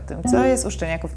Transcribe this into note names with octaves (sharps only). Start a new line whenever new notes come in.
B3
F#4
C5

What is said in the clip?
tym, co jest u szczeniaków